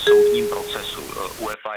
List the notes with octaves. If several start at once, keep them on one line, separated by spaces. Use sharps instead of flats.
G#4